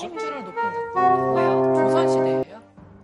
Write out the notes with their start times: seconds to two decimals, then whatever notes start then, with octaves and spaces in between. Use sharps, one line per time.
0.16 A4
0.56 A#4
0.96 C3 F#4
1.36 F4
1.76 D#4
1.96 F4
2.17 D#4